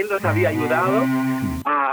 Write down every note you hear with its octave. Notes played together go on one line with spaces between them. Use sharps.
G#2
B2
C3